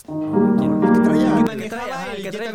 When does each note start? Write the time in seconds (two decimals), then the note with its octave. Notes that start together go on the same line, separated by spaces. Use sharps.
0.08 D#3
0.33 G3 A#3
0.58 D#3
0.82 G3 A#3
1.06 D#3
1.31 A#3